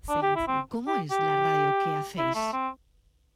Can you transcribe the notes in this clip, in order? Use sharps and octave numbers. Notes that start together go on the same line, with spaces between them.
D4
G4
E4
C4
G4
G4
E4
A3
C4